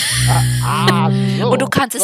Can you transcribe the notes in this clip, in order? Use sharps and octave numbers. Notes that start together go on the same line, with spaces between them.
B1
C3 G3